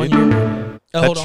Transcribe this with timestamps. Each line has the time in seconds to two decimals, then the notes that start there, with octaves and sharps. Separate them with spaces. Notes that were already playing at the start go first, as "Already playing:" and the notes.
0.12 A3 D4 A4
0.31 A2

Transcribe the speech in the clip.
One year, man. Yeah. Oh, that hold on.